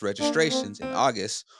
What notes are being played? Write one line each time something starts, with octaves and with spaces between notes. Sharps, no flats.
A#3 D4
C4
C4